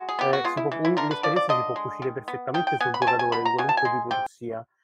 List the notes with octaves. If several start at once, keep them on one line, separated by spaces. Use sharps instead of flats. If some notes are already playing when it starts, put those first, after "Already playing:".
Already playing: G#3 F#4
G#4
B3 G4
F#4
G#3 F4
E4
E3
E4
D3 A#4
B4
F3 D5
D5
D3 D#5
G#3
D#3
B3
D#3 G5
G5
B3 G#5
B5
G#5
C4 A5
G#5
B2 B5
A#5
B2 G#5
A5
G#5
G#3
C3 G5